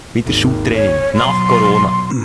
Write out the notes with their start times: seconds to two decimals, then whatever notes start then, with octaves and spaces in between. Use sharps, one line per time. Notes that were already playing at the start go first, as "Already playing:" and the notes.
0.25 G#1 D#2
0.75 C#5
1.15 B2 F#3 C6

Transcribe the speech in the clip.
Wieder Shoot-Training. Nach Corona.